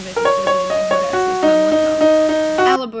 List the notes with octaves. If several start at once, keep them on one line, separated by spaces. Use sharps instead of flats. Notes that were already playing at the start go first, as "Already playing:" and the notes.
A#4
C#5
C#5
D#5
C#5
F#4
D#4
D#4
D#4
D#4
F#4